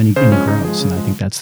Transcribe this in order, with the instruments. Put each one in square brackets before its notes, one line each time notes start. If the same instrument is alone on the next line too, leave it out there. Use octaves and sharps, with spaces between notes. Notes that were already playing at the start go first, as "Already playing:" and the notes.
[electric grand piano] C#3 C5
F3 G#3 C#4
C#3 D#4
F3 G#3 G#4
C#3
F3 G#3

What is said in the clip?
then he and he grows, and I think that's